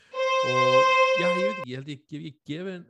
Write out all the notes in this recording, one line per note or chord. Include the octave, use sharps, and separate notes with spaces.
C5